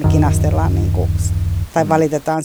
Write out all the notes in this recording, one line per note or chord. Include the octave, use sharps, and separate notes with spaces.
D1 F#2 D#3